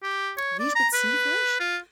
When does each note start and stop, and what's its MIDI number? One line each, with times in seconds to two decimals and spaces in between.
0.03 0.32 67
0.37 0.56 73
0.59 0.71 74
0.75 0.88 82
0.94 1.55 71
1.60 1.77 65